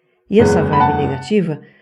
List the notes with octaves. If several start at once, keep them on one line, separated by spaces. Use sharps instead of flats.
F#1 E2 C#3 G#3 B3
B5
F#5 A5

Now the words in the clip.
E essa vibe negativa